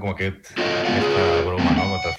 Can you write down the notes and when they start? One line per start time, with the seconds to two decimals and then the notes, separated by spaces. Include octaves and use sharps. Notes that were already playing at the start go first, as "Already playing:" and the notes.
0.58 F4 F#4 A4 C#5 D#5
0.85 G#3 B3 F4 D5 F5 F#5
0.99 F4 G#4 A#4 B4
1.59 D3 E3 G3 A3 B3 C4
1.78 F#5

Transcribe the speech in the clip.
com aquest, aquesta broma no? contra els